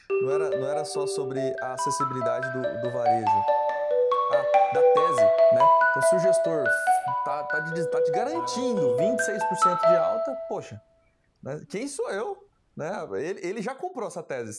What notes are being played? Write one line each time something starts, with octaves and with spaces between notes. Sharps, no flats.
G4
G4
D5
F#5
G4
G4
E5
G6
B5
E6
E5
G6
D5
D5
F#5
A5
D5
D5
B4
C#6
D5
G5
B4
C#6
E5
E5
B5
F#6
E5
E5
D5
F#6
F#5
B5
D5
F#6
B4
B4
F#5
B5
B4
B4
E5
G6
A5
E6
E5